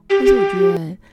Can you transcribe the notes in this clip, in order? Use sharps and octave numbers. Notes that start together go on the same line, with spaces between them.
G4
G4